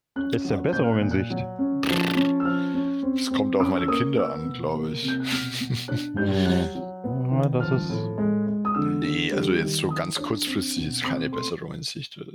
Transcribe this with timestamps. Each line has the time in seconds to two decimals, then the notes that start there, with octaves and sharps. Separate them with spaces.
0.16 C#4 F#6
0.45 F#3
0.73 A#2 G6
0.84 F6
0.92 F#6
1.01 A#2
1.11 F#6
1.30 F#3
1.58 C#4
1.88 F3
2.16 C#4
2.40 E6
2.44 F3 F6
2.74 C#4
3.02 C4
3.30 C4
3.59 C#4 D6
3.79 E6
3.88 A#3 D#6
4.17 B3 E6
4.45 B2
4.75 A#3
5.02 C3
5.08 G6
5.20 F#6
5.32 B2 F6
5.61 B2
5.88 D4 F#6
6.17 G3 G6
6.45 F#3 F#6
6.75 F#3
7.04 B3
7.32 D#3
7.60 F3 F6
7.90 A2
8.18 G#3
8.47 G#3
8.65 D#6
8.75 D3 E6
9.03 D3
9.32 G3
9.60 D#3
9.90 E3 D#6
10.18 D4
10.46 C4
10.76 B2
11.04 C4 D6
11.32 A3 C6